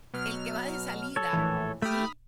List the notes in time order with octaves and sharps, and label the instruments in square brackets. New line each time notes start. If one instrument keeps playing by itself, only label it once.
[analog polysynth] B2 F#3 F6
[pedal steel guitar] A4 C#5
[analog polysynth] A#1 A2 E3
[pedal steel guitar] A3 G4 [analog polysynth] B5 D#6 F6